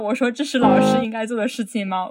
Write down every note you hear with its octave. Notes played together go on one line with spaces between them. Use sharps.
G#1 C4